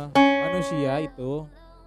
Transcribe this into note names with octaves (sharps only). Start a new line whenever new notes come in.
C#4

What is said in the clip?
manusia itu